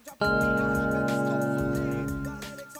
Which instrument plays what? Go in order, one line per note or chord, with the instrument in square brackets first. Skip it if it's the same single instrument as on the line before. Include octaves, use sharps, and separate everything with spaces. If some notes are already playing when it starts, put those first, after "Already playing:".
[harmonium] A#2 [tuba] C#3 [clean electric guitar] G#3 [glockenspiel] F6